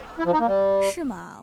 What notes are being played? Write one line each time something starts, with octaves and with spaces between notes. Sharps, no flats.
E4
F3
D#4
A#3
G3